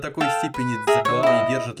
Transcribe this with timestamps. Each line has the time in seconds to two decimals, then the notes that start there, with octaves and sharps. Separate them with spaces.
0.21 A4 F5 G5 A5
0.54 B4
0.87 G#4 A#4 E5
1.05 C#5
1.23 E4 D#5